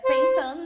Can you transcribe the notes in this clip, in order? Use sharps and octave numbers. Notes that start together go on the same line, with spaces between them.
C5